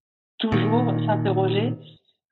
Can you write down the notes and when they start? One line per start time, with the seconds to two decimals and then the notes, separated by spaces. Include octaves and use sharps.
0.52 A#2 D#3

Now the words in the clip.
toujours s'interroger